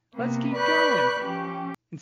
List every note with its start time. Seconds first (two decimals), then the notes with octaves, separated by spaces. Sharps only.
0.15 C3 A#3 B3
0.54 B4 D5 B5 C#6 F#6 G6
1.20 F3 C#4 G4